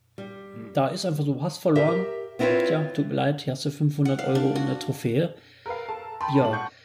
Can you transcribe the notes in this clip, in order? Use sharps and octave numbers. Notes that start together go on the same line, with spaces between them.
G3
G4 A#4 E5
B3 C4 E4 F4 B4 C#5
F#5
F5
D4
F#4
A#4 B4 F5
A4 A5
G5 A5 B5 C6
A#2 G#3 F#7
F#5 C#6 G6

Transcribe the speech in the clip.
Hm. Da ist einfach so, hast verloren, Tja, tut mir leid, hier hast du 500 Euro und eine Trophäe. Ja,